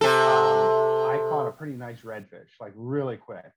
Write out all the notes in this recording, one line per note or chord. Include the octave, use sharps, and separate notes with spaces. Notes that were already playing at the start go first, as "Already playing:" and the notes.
C3 A4